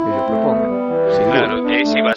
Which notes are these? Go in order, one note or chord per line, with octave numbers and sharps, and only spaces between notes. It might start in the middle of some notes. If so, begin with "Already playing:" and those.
Already playing: E4
C4
A3
B3
G3
E3
G4
E4
B3
D4
A3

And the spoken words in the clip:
que ellos propongan. Sin claro, esa iba a